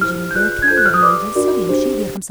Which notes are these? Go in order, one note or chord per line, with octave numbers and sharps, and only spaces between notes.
E4 G4 C5 F6
G6
F4 G#4 B4 D5 F#6
G#6
F4 A4 C5 G6
F#6
F6
D#6
G4 B4 D5 D6
D4 F#4 A#4 D5
D4 G4 C5